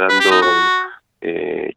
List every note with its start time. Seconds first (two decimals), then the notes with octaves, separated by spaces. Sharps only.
0.09 B4
0.20 G4
0.31 D#4
0.42 F#4